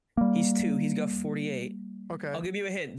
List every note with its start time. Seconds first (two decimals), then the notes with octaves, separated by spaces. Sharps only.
0.17 G3 A#3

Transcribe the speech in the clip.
He's two. He's got 48. Okay, I'll give you a hint.